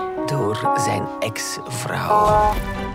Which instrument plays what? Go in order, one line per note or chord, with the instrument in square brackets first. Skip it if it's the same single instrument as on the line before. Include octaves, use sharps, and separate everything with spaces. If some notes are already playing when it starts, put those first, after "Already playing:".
Already playing: [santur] F#4
D#4
D#4
C#4
G#3
G#3